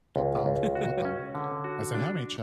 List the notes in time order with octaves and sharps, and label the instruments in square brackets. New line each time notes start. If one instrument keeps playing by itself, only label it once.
[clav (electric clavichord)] C#2
C#2
F#4
C#4
D3
F#4
D4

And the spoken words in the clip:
Total, total. mas eu realmente